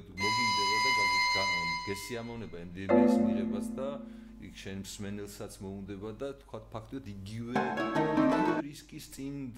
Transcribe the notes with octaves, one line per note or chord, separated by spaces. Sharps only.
B5 C7
A3 B3 F4 B4 C#5 D5
A3 C5 F#5 G#5
E4 C#5
D#3 A3 C#4 D#4 A#4
A3 C4 D4 D#4
A4 B4 E5 A5
D#4 F#4